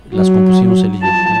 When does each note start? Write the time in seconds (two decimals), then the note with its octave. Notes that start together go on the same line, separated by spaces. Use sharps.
0.15 F#3
1.02 A5